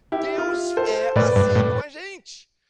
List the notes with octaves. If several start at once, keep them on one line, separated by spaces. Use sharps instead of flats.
E4 G4
F4
A4 C5
A2 B4 D5
G2
A2